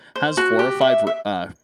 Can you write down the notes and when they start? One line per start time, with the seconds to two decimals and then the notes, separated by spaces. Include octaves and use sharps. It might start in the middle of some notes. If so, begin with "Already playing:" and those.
0.16 C5
0.37 F#4
0.59 G4
0.81 E5
1.07 E5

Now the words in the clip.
has four or five uh,